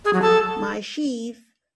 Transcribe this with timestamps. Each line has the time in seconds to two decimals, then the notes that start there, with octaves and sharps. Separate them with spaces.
0.05 G#4
0.13 F#3
0.22 A4